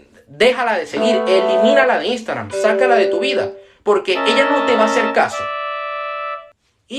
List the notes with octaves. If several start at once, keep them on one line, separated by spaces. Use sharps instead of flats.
A3 B3
G3 B4
C#4 A#4 D#5 E5 A5
D5 E5